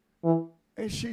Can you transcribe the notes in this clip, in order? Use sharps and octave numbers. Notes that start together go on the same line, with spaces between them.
E3